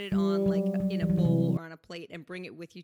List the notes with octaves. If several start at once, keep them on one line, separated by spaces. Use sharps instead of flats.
G3
F#3
F#3
E3
F#3
E3
C3